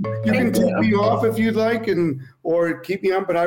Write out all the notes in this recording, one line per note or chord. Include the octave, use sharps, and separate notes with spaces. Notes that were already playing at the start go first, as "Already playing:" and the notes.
A2 A4 C#5
C#5
F#3 C5 D#5
F#3 A4 C#5
A2
A2 C#5 E5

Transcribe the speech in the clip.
you can take me off if you'd like, and or keep me on, but I